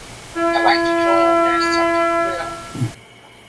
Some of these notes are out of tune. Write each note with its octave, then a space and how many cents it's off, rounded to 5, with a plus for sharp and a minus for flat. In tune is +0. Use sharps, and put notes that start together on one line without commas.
E4 +35